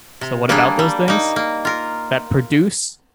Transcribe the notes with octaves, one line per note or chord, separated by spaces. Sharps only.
C3
G3 A#3 D4 G#4
G3
A#3 D#4
A#3
F4 A#4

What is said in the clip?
So what about those things? That produce